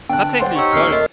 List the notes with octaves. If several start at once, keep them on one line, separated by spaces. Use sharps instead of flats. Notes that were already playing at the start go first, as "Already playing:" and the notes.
D3 B3 G5 A5 F#6
C5 D5 F#5 C6
D#4 G4 C#5 C#6 E6
D#1 A#3 F6 C7
A3 A#4 D#5 C6 D6